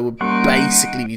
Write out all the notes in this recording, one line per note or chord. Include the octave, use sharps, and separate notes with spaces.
G3 A#3 C#4 D#4 F#5 C6 C#6 D7